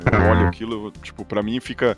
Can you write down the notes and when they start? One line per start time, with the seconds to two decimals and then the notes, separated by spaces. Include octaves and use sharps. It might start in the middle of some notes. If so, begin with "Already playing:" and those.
0.06 B2
0.12 G#2
0.18 F2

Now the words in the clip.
Eu olho aquilo, tipo, pra mim fica.